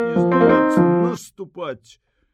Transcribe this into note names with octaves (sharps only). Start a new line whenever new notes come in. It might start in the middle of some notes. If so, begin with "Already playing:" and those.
Already playing: A#3
F3
C4
A#3
C4 D#4
F3